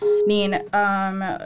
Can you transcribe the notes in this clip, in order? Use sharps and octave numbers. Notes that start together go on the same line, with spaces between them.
G#4